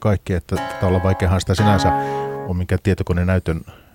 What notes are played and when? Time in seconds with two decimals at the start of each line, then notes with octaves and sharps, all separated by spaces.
0.56 C4 C#4 E4
1.58 C#3 G#3 A#3 C#4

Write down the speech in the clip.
kaikki, että tavallaan vaikeahan sitä sinänsä on minkä tietokoneen näytön